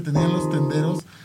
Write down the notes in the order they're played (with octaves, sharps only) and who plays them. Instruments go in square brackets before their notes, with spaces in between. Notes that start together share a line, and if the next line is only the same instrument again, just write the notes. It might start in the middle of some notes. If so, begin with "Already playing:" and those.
[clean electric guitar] C3 D#3 F3